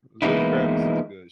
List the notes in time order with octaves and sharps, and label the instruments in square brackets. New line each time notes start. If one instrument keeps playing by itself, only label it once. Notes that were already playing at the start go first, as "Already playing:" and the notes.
[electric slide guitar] E3 G#3 A#3 B3 D#4 E4